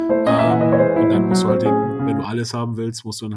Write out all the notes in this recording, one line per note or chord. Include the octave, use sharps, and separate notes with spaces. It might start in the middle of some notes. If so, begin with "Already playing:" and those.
Already playing: E4
A3 C5
C#4 D#5
E5
E3
F#5
E3 D#5
C#5
G#3 C5
E4
F#3
F#3
C4
C#4 G#4
C#3
C#3